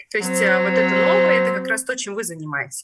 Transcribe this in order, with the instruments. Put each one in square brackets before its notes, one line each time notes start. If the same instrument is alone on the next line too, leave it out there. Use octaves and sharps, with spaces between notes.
[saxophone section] F#3 C4